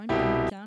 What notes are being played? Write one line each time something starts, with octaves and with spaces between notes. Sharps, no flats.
C2 B2 E4 G4